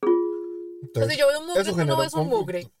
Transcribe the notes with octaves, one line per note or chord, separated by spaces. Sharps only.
F4 G#4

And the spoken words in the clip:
Pues si yo veo un mugre, tú no ves un mugre.